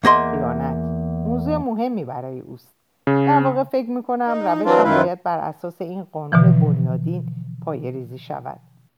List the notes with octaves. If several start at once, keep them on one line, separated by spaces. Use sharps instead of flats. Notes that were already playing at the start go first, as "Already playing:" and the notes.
E2 A#3 D#5 C6
C#3
D#4
E3 F#3 C4 D4 F4
F#2 D#3 E4 F4 B4
B2 D3 E3 F3